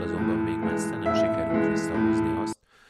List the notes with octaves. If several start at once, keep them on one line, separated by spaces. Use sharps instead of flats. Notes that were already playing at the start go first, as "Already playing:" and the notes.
Already playing: E3 G#3
A2
E3 G#3
A2 E5
E3 G#3
A2